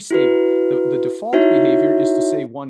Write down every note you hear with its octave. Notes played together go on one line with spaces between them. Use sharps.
E4 F#4 B4
D#4 E4 F#4 C#5 E5